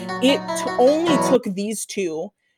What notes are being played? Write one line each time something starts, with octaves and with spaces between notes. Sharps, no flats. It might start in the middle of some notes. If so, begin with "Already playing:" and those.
Already playing: A#2 F#3
F#4
D#4
E4
F#4
G#4
E2 B2 F#3 B4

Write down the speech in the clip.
It t- only took these two